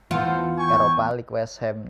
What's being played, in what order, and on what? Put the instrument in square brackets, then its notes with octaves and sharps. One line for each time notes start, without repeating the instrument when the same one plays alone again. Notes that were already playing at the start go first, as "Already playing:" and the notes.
[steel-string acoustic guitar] E2 C#3 F#5 [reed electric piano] E3 [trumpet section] C4 A4 C5 [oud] F4
[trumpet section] G5 G#5 C#6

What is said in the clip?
Eropa League West Ham.